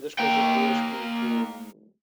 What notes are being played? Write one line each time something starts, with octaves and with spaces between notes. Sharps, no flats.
A#3 G5